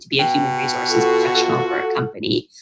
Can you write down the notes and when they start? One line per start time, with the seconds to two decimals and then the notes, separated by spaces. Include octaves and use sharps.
0.19 B2 G5
0.87 F4 F#4 A4 F#5